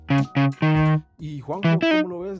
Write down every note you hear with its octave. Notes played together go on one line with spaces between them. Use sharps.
C#3
C#3
D#3
E3
E4
D#4